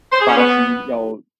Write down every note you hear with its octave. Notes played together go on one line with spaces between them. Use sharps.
C5
G#4
C#4
B3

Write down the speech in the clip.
巴基要